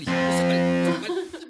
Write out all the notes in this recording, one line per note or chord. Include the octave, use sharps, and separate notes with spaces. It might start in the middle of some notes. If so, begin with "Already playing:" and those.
F2 F3